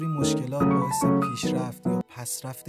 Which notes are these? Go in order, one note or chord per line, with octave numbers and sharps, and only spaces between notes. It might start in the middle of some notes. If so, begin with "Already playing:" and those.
Already playing: D#6
D#3 A3 C#4
C#3 F#3 A3 C#4 D#6
C#6
B5
A5
C#3 F#3 A3 C#4 C#6
D#6
D#3 F#3 B3
F#3 B3